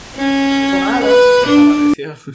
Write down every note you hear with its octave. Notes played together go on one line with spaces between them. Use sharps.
C#4
B4
D4